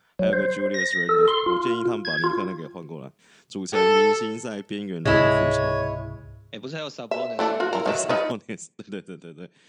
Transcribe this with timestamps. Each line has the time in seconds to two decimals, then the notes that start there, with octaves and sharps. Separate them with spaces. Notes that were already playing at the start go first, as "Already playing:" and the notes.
0.19 F#3
0.33 C5
0.74 A#6
1.09 A4
1.28 C6
1.46 F4
2.05 G#6
2.24 F4
3.73 A4
5.05 C#2 G#2 C3 G#3 E4 C#5
7.11 E5
7.39 E3 A3 D4
7.60 F4 F#4
7.73 E4 A#4
7.86 D#3 F#3 E5
8.09 D#4 F4 B4